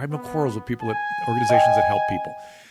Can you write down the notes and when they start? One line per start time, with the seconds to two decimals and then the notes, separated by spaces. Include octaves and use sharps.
0.11 B3
0.82 G#5
1.49 D#5 G5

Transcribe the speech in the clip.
have no quarrels with people at organizations that help people.